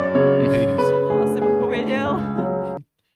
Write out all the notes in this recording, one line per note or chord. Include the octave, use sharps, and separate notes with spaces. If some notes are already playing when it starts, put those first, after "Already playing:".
Already playing: F#2 C#4 D5
C#3 C#5
C#4
C#3 B4
D2 G#4
B3 G#4
D2
C#2
F#3